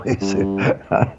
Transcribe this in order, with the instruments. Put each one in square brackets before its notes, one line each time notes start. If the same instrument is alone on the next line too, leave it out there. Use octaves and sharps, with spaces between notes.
[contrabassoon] G2